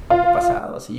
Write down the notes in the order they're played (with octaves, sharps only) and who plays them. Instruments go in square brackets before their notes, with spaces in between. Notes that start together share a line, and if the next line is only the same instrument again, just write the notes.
[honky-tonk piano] F4